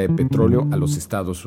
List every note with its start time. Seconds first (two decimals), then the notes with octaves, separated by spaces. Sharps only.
0.09 E3
0.20 C3
0.31 C#3
0.42 F#2
0.53 D3